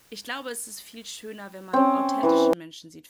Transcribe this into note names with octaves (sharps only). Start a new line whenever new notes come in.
C4 C#4
E3 B4